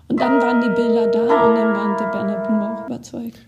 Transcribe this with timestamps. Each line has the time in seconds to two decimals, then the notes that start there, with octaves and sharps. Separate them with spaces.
0.18 A#4 D#5 E5
1.29 A#3 E4 A4 A#5